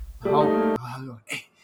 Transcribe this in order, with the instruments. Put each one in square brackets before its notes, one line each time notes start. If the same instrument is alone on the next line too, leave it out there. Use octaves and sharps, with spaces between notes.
[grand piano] G3 [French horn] A3
[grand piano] D#4
A#3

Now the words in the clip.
然后然后他说，哎、